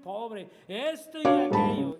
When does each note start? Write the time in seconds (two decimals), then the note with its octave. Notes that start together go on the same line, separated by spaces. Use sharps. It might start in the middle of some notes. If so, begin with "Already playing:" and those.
1.25 D4 F#4 C#5 F5 D6
1.50 D#1 G#2 A5 B5
1.77 C#3